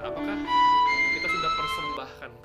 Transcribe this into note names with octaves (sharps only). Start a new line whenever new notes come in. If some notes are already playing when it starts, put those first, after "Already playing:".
D4
B5
C7
E6
C6